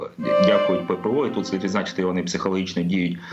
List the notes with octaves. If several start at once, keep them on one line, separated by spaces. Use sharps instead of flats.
C5 D5
C4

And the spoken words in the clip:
дякують ППО. І тут слід відзначити, вони психологічно діють